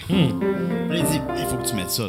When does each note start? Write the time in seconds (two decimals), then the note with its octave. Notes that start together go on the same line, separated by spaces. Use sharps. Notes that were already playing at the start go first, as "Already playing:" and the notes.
0.12 F2 F3
0.41 G3
0.55 F3
0.71 A#3
0.90 D#4
1.00 C2 D4
1.29 F4
1.43 G3
1.59 F4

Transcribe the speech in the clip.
Hmm. Puis là, il dit, il faut que tu mettes ça.